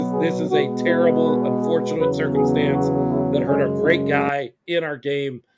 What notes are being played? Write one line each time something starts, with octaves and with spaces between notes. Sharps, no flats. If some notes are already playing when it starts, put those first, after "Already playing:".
Already playing: B2 F#3 B3
G#4
B2 G#3 B3 F#4
E4
B4
G#4
E2 C#3 F#3 B3 B4
G#4
F#4
E4
F#2 C#3 G#3 C#4
E4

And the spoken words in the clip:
is this is a terrible, unfortunate circumstance that hurt a great guy in our game.